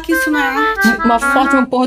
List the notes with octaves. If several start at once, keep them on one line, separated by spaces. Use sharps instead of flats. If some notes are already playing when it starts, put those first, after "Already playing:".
C5
B4
A4
G4
E4
C#4
C#4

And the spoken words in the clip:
que isso não é arte? Uma né? foto de um pôr